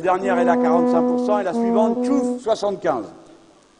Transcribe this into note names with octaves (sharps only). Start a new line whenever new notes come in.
B3
A#3
B3